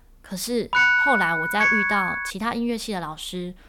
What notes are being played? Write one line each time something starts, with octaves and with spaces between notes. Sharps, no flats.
B5 F#6 C#7
C#6 G#6 C#7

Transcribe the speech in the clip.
可是后来我在遇到其他音乐系的老师，